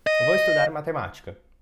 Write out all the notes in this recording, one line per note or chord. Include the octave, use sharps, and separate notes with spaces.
D#5